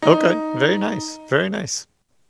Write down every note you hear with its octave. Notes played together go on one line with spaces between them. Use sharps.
D#4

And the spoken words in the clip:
Okay, very nice. Very nice.